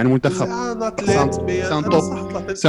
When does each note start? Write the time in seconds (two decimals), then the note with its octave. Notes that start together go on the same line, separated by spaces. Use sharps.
0.27 F#3
1.07 E1 F2 G4 G5
1.85 F#2 F3 G3 C6 D#6